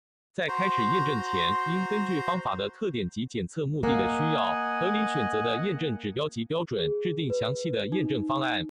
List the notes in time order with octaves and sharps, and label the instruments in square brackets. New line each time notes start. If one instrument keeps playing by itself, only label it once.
[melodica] F#4 C5 A#5 C6
[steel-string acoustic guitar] A#3 [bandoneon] D#5 F#5 G#5
[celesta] G#4
B4
D#4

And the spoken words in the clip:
在开始验证前，应根据方法的特点及检测目的的需要，合理选择的验证指标及标准，制定详细的验证方案。